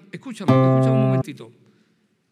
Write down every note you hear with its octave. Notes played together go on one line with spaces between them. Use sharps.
C3